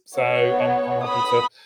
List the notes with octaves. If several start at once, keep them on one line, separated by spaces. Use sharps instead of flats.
B3 C#5
B5 D#6